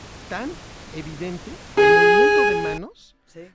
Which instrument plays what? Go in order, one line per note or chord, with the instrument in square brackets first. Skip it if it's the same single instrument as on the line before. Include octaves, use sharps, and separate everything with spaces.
[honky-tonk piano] G#4 [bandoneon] G#5